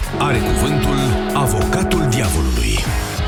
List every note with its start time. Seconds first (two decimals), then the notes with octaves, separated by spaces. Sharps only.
0.13 G#3 E4 F#4